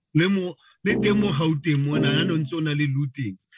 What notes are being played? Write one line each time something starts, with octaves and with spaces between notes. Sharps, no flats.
C2 C3 A3
C3 A3 D4